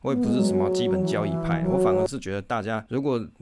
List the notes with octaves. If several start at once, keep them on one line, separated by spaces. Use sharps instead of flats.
B3
G#3
F#3
E3
F#3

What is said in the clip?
我也不是什么基本交易派，我反而是觉得大家如果